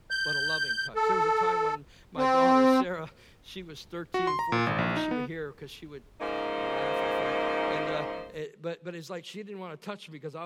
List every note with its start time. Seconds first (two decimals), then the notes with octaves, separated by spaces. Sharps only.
0.11 G6
0.95 A4
2.18 C4
4.14 F#4
4.27 C6
4.39 A#5
4.52 A#2
4.67 G#1
4.78 A#1
4.97 D#4
5.11 B3
6.20 G#2 C#3 F3 A#3 D#4 C5